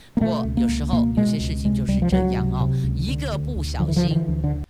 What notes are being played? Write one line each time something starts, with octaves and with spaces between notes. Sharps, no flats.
A#3
B2 A3
C#2
A#3
C#2
B2 A#3
B2 G#3
C#2
C3 G#3
C#2 G3
F3
C#2 F#3
C3
C3
C#2
D3
D2
D2
D3 F3
E3
F3
D3
D#3
E3
D2
D3